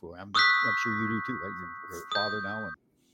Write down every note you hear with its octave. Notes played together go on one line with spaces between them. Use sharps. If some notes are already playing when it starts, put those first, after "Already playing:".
C#6 D#6 E6 F#6 G6 B6
D#6 G6